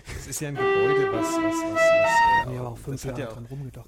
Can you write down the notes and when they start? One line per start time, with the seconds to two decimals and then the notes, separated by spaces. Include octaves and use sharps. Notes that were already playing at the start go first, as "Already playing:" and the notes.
0.56 G4
1.14 E4
1.75 E5
2.07 A#5